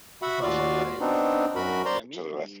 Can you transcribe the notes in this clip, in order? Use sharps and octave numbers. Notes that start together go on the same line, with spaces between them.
F#4 E5 F#5 B5
D#2 F4 F#4 D5 F5
B3 C4 D4 D#4
F#2 F#4 A#4 B5
C5 D5 A#5 C6